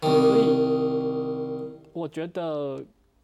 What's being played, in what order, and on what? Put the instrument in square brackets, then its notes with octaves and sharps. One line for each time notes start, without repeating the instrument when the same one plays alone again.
[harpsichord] C2 D#3